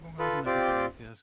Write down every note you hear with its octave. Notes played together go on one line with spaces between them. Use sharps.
F4 A4 B4
C4 F4 G4 D5